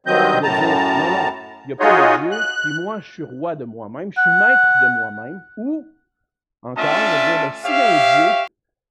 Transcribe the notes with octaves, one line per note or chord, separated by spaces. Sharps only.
G2 D#3 F#3 C4 D#5 G6
F#2 A2 A5 A#5
D#4 F4 F#4 G#4 C#5 D#5
F#6
F#5
A3 C#4 D4 F4 E5 A5
G4 C#5 E5 F5